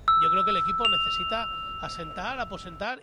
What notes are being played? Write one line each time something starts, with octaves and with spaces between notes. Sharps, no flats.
E6
F7